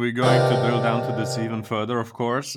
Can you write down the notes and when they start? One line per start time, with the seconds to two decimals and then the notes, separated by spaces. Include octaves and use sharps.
0.22 C3 D#3 B3 D4 F4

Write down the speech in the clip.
We're going to drill down to this even further, of course.